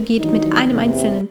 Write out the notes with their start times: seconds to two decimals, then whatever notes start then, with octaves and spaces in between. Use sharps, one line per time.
0.18 D#3 E3 F#3 G3 D4 D#4
0.70 E2 C3